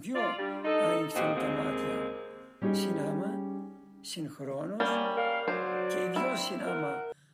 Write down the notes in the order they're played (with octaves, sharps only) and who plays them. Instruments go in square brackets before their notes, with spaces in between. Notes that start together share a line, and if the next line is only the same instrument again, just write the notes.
[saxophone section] F4 D5
G3 D4
D#4 A4
A#2 C4 F#4 G4 D#5
D#2 C#3 G#3 A#3 C4
[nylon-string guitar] G3 C#4 D#4 G4 G#4
[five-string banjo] G3 C#4 [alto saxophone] A#3
[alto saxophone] A#4 [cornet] F5
[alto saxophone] F#3 [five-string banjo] C5 [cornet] D5
[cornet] C4 [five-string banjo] E4
[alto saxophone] A#4 [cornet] F#5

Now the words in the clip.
δυο άνοιξαν τα μάτια συνάμα, συγχρόνως και οι δυο συνάμα